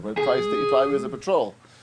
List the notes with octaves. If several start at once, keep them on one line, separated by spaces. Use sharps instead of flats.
G#4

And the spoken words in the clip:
But it's probably sta- he probably was a patrol.